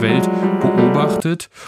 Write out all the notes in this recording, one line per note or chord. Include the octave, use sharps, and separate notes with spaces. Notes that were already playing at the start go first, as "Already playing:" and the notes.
Already playing: F3 G3
F#3 G#3
F3 G3
F#3 G#3
G3 A3
G3 A3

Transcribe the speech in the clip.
Welt beobachtet